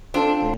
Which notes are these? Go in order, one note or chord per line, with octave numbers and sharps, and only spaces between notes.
C4 D4 F4 A4 C5